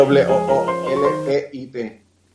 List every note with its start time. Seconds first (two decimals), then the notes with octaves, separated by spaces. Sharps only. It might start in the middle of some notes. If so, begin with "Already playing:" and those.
Already playing: F#4
0.10 F2
0.29 G#3 G#4 G#5
0.48 F3 A#4 A#5
0.68 C#4 C5 C6
0.87 F#3 C6
0.96 C#6
1.05 D#3 C5 C6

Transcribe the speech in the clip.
W-O-O-L-P-I-T.